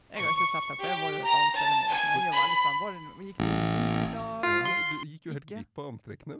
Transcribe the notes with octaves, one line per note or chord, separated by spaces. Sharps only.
C#6
G4
A#5
A5
G#5
B5
A1
F4
C6